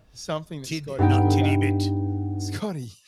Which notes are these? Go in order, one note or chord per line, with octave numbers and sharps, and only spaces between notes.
G2 B3 D#4 G5